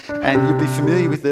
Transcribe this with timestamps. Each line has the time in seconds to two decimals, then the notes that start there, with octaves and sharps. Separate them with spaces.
0.09 D4
0.35 C3
0.59 C3
0.84 G3